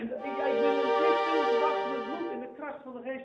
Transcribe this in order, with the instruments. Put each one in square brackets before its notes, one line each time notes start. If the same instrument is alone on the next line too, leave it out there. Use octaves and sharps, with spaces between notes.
[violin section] G4 A#4 D5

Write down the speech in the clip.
Ik, ik ben een christen, gewassen door het bloed in de kracht van de geest